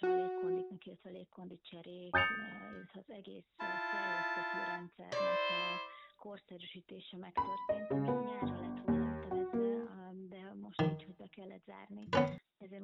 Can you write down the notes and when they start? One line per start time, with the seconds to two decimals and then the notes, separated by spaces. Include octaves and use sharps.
0.03 F#4
2.14 D#6 G6 A6 C#7 F7
3.60 E4 F4 A5
5.12 E4 C5 D5
7.37 B5
7.69 D#5
7.90 C#3
8.08 B3
8.42 G1
8.88 D#2
9.31 F#4
9.53 A#3
10.79 D#3
12.13 B3 C#4 B4